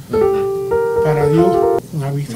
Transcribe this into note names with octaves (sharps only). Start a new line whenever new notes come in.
A4
G4
A#4
A#4
A4
F4
G4
A#4